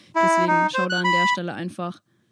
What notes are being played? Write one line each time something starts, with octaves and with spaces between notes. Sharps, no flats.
E4
D#4
C5
F#6
B5